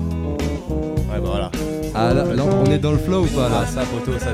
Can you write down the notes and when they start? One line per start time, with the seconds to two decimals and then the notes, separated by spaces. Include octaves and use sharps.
0.25 D3
0.69 D#3
1.13 F3
1.57 D#3
2.00 F3
2.45 G3
2.89 D#3
3.32 D3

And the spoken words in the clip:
Ouais, bah voilà. Ah là, là, on est dans le flow ou pas là Ah, ça, poteau, ça,